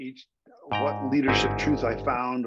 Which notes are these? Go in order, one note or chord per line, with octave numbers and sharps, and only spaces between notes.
G#2 G5 A#5
G1 G#2 C4 D#4 E4 G#5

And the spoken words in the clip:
each what leadership truth I found